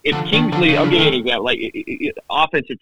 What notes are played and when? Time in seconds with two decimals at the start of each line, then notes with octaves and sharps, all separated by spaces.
0.12 D3 F3
0.32 D#3 D4
0.52 D3 F3
0.68 C#3
0.73 D3 D4
0.83 C#3
0.93 A3
0.98 D#3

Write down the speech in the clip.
If Kingsley, I'll give you an example, like offensive